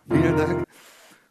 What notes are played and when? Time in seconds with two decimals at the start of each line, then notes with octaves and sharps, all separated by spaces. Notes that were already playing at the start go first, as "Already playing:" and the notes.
0.11 F2 C3 D#3 F4
0.32 A#4